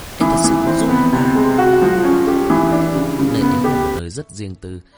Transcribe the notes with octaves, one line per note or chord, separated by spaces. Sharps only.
E3
E3
C4
B3
C3
G#3
F#4
F3
C#4
G4
E3
D4
C#3
C#3
B3
G4